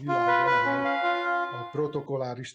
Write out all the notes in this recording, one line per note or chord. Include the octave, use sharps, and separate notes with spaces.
F4
B4
B4
C#4
F5
F4